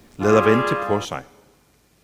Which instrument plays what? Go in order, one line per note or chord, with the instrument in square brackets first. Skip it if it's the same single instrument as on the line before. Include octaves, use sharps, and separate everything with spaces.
[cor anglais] G3 [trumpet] F4 [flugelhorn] G#4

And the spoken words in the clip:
lader vente på sig.